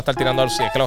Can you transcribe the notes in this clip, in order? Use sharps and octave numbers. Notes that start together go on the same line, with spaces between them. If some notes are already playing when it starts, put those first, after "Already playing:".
E4 F4 G#5
E5 A5